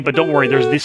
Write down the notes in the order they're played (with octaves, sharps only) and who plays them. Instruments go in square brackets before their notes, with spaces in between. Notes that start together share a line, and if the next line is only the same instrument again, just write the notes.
[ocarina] F#4 [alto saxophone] G4
[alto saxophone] G4 [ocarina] B4
[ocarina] B4
A4
[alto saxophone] F#4